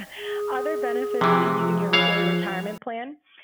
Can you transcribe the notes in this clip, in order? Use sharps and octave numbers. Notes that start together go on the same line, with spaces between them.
G#4
C3 E3 F3
E3 C#5 F5